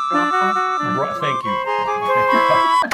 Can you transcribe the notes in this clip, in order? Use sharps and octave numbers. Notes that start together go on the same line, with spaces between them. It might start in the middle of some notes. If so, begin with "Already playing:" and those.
Already playing: D6 E6
D4
F#4
F#4
D4
C#5
C5 C6 D6
C5 B5 C#6
G#4 A#5 C6
G#4 D6
C#6
C5
C6
E4 B5 C#6
E4